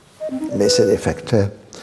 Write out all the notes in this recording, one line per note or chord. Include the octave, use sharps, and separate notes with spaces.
D#5
C4
D#4
D5
B4